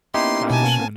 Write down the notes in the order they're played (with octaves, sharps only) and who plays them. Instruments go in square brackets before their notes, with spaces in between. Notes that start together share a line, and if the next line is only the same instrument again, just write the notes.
[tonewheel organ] A#3 B3 C#4 [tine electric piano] D#4 E4 G4 [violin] C6 C7
[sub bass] B2 [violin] G#5 A5